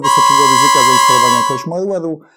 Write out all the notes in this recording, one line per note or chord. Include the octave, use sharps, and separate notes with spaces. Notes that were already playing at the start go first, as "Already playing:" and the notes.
C#5 B5 C6